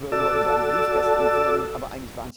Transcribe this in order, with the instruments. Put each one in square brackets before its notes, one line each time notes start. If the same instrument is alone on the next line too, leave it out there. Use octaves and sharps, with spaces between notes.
[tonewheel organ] F#4 A4 D5 A5 E6